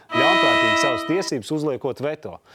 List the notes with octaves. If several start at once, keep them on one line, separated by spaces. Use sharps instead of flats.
E4 D#5